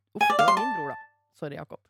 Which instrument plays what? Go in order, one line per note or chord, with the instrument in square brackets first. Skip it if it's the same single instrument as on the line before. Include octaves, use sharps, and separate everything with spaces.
[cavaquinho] G#5
D5
F5
C6
A5